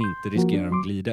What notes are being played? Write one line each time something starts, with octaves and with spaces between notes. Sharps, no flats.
C6 G6
F3 A#3 F#4 A#4
D4
F#3 C6 D6